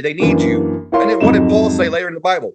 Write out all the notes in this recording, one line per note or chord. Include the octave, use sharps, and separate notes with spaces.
F#2 E3 A#3 D4
E4 A#4 C#5 F5 C6
F2 G#2 F#3 D#4 E7